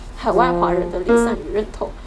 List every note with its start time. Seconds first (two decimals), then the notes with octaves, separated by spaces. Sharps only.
0.32 F3
1.09 A#3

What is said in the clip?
海外华人的离散与认同，